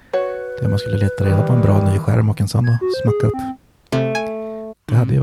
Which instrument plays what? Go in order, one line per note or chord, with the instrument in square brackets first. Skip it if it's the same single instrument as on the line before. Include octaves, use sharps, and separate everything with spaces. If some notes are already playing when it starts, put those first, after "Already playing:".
[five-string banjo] F#4 C#5 [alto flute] B4
[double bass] D#3 E3 [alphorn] G3
[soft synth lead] G#6
F#4
C5
G#4
C4
[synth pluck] C3 [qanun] A3
[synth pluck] G#5